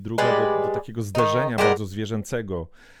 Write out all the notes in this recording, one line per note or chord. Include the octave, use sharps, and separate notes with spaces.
G3 G#3 B4 D5
D#3 D#4
G3 G#3 A#4 F#5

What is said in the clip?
druga do, do takiego zderzenia bardzo zwierzęcego